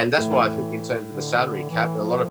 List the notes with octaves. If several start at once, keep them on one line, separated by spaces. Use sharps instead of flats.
A2 E3
D3
E3
D3
E3
F3